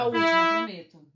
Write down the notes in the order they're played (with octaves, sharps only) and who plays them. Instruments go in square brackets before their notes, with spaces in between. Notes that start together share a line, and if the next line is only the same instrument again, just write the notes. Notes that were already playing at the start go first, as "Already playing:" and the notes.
[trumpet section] E4